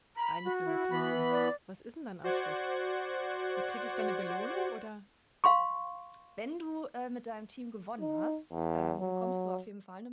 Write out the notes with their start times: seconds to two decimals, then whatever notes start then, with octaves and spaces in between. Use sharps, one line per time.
0.17 A#5 B5
0.44 F#4
0.66 E4
0.91 E3 B3 B5
1.31 D5
2.24 F#4 C5 D5 F#5 G#6
5.44 F5 C6 C#6
8.00 D#4
8.52 E2
9.02 F#3